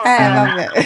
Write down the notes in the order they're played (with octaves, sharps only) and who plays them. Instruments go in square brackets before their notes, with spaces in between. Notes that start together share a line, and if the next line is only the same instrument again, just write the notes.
[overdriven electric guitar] C3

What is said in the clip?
Eh, vabbè.